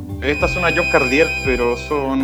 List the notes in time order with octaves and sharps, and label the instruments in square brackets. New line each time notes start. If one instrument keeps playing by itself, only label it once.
[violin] G5 D#7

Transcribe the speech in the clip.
Estas son una John Cardier, pero son